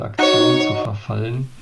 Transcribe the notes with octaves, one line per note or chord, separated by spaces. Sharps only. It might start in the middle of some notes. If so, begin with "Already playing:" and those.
D#4 F#4 C#5